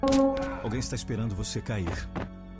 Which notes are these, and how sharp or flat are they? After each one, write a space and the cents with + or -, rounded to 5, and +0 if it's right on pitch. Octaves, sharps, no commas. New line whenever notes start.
C#4 -40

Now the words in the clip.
Alguém está esperando você cair.